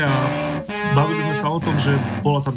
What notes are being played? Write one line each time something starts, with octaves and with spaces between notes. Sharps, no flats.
D#2 D4
G#3
G2 A#2